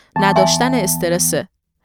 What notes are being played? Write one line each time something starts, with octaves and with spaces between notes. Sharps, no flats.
E2 A5
E5 G#5 C6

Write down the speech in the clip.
نداشتن استرسه.